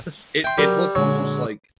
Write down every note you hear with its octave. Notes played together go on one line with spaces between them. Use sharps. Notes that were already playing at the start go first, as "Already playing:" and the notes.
E5 G5 C6
F#3 G3 G4 A#4
A#2 D3 F#3 G#3